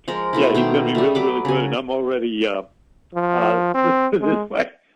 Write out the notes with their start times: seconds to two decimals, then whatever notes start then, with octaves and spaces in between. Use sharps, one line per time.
0.08 F3 G#3 A#4
0.33 B2 A3 E4
0.54 B2 D#3 G5 C6
0.95 G3 A3
1.15 F#3 B4 D6
1.45 C#3 G#5
3.14 F3
3.74 C4
4.21 G#3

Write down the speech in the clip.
Yeah, he's going to be really, really good. And I'm already, uh, uh, let's put it this way.